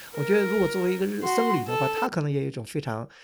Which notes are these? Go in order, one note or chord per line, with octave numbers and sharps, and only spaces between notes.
A#4
F#4 C6
A4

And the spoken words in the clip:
我觉得，如果作为一个日僧侣的话，他可能也有一种非常